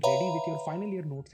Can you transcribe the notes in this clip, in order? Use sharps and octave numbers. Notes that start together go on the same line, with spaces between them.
B4 C#5 E5 F5 A#5 B5